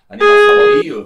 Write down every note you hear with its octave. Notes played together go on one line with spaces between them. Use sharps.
G#4